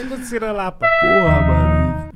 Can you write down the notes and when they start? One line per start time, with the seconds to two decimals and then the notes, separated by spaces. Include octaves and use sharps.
0.83 E5
1.26 D#1 D#2 F3 D#4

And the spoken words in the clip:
acontecer na Lapa. Porra, mano. e,